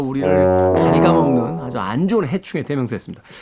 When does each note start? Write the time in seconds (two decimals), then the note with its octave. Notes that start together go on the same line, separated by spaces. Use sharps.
0.21 F#2
0.73 E2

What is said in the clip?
우리를 갉아먹는 아주 안 좋은 해충의 대명사였습니다.